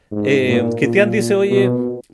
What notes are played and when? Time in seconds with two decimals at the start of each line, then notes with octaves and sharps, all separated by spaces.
0.12 G#2
0.47 A#2
0.82 A#2
1.51 B2